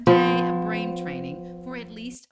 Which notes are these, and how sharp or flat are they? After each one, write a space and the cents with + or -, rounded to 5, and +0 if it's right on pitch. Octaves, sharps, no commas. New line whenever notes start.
F3 +15 B3 +40